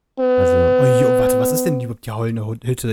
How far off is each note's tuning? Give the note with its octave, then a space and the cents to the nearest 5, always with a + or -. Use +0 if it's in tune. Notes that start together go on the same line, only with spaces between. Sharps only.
B3 +40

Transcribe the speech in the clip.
Also, Oh jo, warte, was ist denn überhaupt die heulende Hütte?